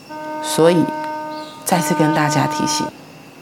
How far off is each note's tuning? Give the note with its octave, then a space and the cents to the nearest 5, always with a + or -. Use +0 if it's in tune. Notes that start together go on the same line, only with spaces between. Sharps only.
D#4 -25
D#4 -45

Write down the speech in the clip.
所以再次跟大家提醒。